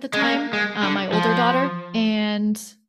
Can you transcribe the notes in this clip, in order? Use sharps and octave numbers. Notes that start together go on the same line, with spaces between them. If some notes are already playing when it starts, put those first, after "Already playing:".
G#3
A#3
G#3
D3
F3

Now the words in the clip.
the time, uh, my older daughter. And